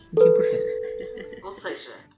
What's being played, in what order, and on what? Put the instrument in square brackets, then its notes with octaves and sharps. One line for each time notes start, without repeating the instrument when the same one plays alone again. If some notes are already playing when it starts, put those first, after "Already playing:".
[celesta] A4 B4